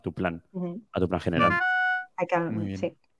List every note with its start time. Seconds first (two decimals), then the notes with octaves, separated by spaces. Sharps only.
1.40 D5
1.50 F4
1.60 F#5